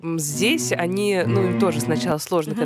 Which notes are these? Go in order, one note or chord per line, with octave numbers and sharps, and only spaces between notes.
B2
A#2
B2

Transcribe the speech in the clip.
здесь они, ну, им тоже сначала сложно к Мгм.